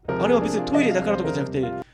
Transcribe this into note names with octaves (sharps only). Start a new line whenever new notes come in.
C3 F3 G#3 A#4
G#4
D4
F4
C3 F3 G#3 D#5
F5
C5
A#4
C3 G3
F4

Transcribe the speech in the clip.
あれは別にトイレだからとかじゃなくて